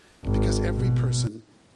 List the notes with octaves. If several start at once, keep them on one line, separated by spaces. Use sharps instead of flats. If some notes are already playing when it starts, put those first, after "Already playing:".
G#1
B2